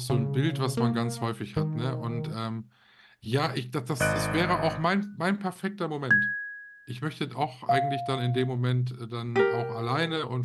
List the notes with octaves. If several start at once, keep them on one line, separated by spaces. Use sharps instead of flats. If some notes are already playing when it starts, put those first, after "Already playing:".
C#3
A#3
D#3
G#1 D#5 F#6 D7
G#6
F5
G4 A#4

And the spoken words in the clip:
so ein Bild, was man ganz häufig hat, ne? Und ähm, ja, ich, das, das, das wäre auch mein, mein perfekter Moment. Ich möchte auch eigentlich dann in dem Moment äh, dann auch alleine und